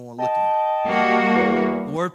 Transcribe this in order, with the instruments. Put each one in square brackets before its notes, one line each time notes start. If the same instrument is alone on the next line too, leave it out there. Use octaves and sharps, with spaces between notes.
[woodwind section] D#5 G5 A5
[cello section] G3 A#3 F#4
[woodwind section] E2